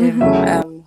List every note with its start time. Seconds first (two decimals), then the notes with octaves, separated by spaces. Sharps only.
0.21 E2 C#3 F#3 A3 C#4 E5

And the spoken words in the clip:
dem mhm. ähm,